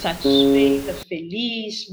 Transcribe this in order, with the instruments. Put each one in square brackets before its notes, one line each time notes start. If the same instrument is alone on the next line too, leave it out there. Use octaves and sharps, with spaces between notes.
[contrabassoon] C#3